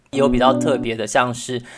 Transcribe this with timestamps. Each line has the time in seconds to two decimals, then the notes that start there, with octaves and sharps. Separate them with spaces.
0.15 B2
0.46 D4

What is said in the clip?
也有比较特别的，像是